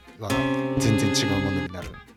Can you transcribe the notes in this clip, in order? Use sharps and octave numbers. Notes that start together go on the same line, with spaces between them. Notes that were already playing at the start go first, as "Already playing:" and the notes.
C3 C#4
C#3 D4 G#4